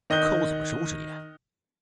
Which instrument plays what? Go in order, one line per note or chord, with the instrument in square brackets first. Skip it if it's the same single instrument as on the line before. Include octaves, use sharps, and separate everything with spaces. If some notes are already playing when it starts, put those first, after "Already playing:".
[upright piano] D#3 D#5 F#6 G6 G7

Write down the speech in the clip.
看我怎么收拾你。”